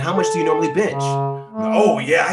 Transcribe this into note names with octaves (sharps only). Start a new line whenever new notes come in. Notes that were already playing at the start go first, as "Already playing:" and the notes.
A4
C#3
A3